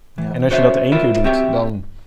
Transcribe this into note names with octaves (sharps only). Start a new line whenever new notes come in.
E3
C#4 F#4 C5 C#5 E5
F4 A#4 E5 B5
C4 F#4 G4 E5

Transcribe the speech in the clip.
Ja. En als je dat één keer doet, dan